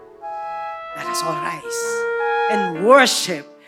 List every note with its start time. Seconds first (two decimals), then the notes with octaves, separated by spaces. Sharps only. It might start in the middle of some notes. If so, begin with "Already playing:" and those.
0.23 E5 G#5
1.05 F4
1.64 A#4
2.20 G#5